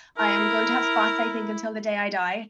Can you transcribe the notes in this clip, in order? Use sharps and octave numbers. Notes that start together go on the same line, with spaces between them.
E4 A#4